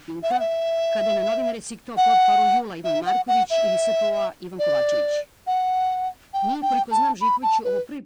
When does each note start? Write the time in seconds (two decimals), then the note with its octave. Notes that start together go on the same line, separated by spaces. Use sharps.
0.23 E5
0.31 F#5
0.40 E5
1.97 F#5
2.84 E5
3.06 F#5
3.28 F#5
3.50 E5
4.59 D5
5.47 F#5
6.34 G5
6.62 G5
6.91 A5
7.21 B5
7.43 A5
7.65 B4